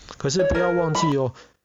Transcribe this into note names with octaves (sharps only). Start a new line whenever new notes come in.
C#5
A#4
B5